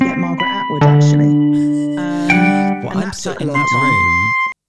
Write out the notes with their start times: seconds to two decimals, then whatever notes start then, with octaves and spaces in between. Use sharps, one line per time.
0.01 C4
0.40 B5
0.81 D3
2.30 G3 F#5 G5
3.55 C6